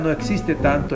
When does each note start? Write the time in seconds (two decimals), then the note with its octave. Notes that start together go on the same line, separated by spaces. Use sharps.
0.16 A2 B3
0.55 C#2 F#2 C3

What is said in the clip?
no existe tanto